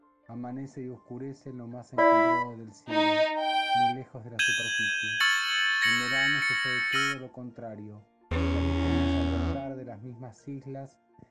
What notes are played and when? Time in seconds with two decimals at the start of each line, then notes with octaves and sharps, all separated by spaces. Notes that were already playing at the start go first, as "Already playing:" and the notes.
1.98 E4 D5 B5
2.91 D#4
3.42 G5
4.39 G6 G#6 D#7 E7 F#7 G7
5.20 C#6 E6 F6 A6 C#7 F#7
5.81 G#6 A#6 C#7 F#7
6.42 A6 C#7
6.92 E6 F6 A#6 C#7 D#7 F#7
8.31 E2 C#4